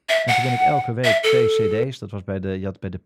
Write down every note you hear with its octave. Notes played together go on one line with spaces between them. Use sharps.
E5
F#5
E5
A4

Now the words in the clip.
En toen ben ik elke week twee cd's, dat was bij de, je bij de